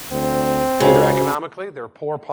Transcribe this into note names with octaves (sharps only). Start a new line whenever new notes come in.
D2 C4
C#2 C#3 F#4 C5